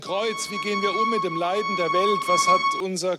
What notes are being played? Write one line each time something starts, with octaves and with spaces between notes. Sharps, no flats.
C#6
C#6
C#6